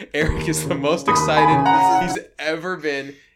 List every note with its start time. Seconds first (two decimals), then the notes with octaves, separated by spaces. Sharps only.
0.21 D#2
0.64 C#3
1.08 D#2 B5 D#6
1.37 G#5 B5
1.51 C#3
1.65 F#5 A#5
1.95 F#5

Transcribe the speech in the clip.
Eric is the most excited he's ever been